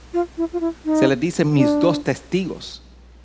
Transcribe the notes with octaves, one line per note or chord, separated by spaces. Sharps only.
F4
E4
F4
E4
D#4
D4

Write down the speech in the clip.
se les dice mis dos testigos.